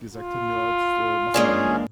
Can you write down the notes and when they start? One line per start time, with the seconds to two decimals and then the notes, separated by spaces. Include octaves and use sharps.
0.14 F4
1.34 G#3 A#3 C#4 D4 G#4